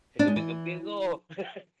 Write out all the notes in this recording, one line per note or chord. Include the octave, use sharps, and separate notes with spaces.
D4
G#3
E3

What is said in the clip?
Saya kebir-kebir kau.